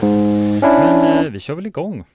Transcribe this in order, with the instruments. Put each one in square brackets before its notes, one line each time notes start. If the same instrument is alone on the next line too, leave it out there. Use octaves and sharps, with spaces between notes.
[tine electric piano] G#2
C#4 D4 E4